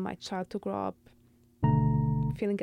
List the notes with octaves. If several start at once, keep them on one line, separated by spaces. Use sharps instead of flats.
G#1 B2 D3 A3 A#5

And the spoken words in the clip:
my child to grow up feeling